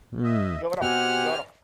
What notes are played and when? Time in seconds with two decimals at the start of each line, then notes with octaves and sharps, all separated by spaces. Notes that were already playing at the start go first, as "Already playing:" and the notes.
0.23 D#5 E5
0.82 B2 C4 G4 F#5 G#5 F6